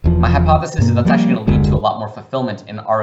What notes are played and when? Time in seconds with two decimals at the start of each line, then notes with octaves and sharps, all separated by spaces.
0.04 E1 E2 F3
0.78 G2 B2 A#3
1.05 F3 G3 G#3 A#3
1.48 F#1 D#2 D3 G#3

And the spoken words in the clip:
my hypothesis is that's actually going to lead to a lot more fulfillment in our